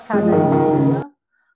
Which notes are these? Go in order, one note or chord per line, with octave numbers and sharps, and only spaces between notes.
G#3
F3
D#3
C#3
D#3
C#3